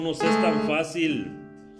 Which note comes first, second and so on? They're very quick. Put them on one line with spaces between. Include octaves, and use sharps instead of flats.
G#4 G#3 A3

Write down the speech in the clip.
nos es tan fácil,